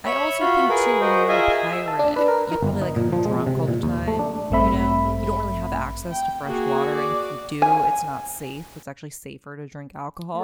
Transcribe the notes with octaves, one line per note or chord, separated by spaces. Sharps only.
C#5 E5 B5
F4 F#4 B5
G#4 A#4 B4
F#4 A#4 C5 D#5
F4 G#4 D#5 E5 G#5
E6
A5
D4
B4
A#4
G1
D#4
A#2
F3
G#3
C3
A#2
D#2
A3
D4
A1 G2 A3 C4 E5 B5
G5
A#3 F#4 G#4
D5
G#5